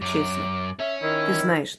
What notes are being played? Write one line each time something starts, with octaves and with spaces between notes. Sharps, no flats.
F#2 D6
C#4 E5
D#3 E4